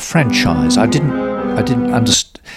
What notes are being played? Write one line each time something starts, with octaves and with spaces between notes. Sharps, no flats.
D2 C3 G3 B3
G3 B3
F3 G#3
G#3 C4
C2 B2 G3 B3
G3 B3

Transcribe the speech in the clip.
franchise. I didn't I didn't underst-